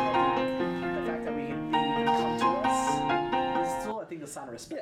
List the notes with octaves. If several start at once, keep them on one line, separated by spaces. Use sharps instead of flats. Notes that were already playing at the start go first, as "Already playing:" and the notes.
Already playing: A#2 D#3 C4 G#5 C6
F4 G5 A#5
C4
F3
F4
A#3
A#3
D#3
A#3 G5 A#5
A#3
G5 A#5
A#2
C4 G#5 C6
C4 G5 A#5
D3 G5 A#5
F4 F5 G#5
C4 G5 A#5
C4 G5 A#5